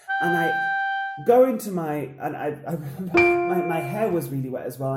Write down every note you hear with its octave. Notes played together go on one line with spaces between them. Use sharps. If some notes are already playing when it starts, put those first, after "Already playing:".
G5
F4 D7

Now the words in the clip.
And I go into my, and I, I remember my, my hair was really wet as well.